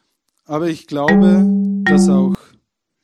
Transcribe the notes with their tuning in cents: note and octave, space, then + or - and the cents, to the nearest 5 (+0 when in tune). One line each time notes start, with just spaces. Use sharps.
G3 +15 G#4 +0
G3 -30 F4 +5